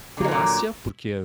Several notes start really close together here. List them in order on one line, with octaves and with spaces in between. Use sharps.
D3 A#3 G#3 F#3 A#2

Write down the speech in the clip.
Croácia, porque